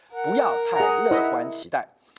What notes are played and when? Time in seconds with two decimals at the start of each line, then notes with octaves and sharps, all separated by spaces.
0.13 A#4 F#5
0.76 G#4 F#5 A#5
1.11 E4 D#5 E5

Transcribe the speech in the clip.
不要太乐观期待。